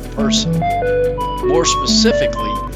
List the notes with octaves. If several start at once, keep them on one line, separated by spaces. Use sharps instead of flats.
A3
E3
F5
B4
B5
F#4
C#6
A3
D5
C6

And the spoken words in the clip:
person. More specifically,